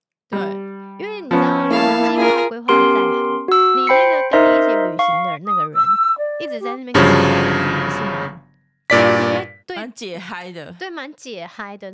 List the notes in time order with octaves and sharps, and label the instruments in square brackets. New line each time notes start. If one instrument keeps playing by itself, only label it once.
[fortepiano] G3
[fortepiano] F3 B3 [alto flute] C#4
[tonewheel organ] A#3 E4 [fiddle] F5 A5
[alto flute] F4 [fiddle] G#4 A#4
[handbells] B3 C#4 G4 A#4 C6 D7
F#4 E6
C5 G5 B5 C7 C#7
D#4 A#4 C5 D#5 E5 C6
F5 C#6
[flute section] D#6
E6
D5
G4
[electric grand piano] G1 G2 C#3 F3 F#3
G2 A#2 D5 B6